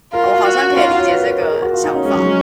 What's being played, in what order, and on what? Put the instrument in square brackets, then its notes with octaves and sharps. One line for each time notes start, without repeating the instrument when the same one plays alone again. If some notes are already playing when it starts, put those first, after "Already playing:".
[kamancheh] F4 [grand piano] A#4
[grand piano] F#4
[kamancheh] F#4
[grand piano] C#4
[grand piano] D#4 [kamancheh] F4
[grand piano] F#4
C#5
B4
A#4
C#5
A#4
G#4
F#4
F4
D#4
C#4
[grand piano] G#3 [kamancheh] C#4
[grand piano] F#3
G#3